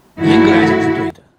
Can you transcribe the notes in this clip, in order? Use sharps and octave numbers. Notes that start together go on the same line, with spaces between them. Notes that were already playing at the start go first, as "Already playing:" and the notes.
G2 D#3 F#3 A3 E4 F#4